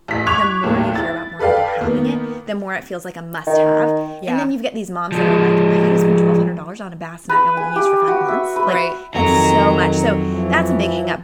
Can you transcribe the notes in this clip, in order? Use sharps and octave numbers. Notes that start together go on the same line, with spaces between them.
A1 B6
C#6 D6 F#6 G#6 F7
G#1 D#2 A2
E4 A6
A4 B4 D5 F5 G5
D#3 A#3 B3
D#3
F3 G#3
B4
G#5
G4
F#4
E5
B4
F2 D#3 F#3 A#5
E3 F3